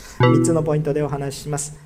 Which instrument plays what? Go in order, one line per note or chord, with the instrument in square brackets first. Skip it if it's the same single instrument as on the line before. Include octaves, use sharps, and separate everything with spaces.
[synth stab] B2 E3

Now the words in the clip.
3つのポイントでお話しします。